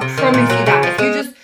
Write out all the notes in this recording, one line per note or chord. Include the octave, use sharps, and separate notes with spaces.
C3
D#3
A#2
F#3
C#3
F3
G#3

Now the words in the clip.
promise you that. If you just